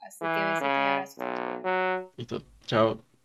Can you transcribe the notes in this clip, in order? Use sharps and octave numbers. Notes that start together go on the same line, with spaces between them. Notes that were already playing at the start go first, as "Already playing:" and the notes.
E3
C#3
B1
F#3